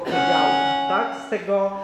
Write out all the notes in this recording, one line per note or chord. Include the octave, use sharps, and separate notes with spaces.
C#4 F#5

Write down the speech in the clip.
podziału, tak? Z tego,